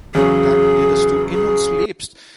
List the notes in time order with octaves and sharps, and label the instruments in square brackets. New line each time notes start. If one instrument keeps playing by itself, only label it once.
[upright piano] E2 C#3 F#3 C#4 [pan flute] G#4
[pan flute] G#4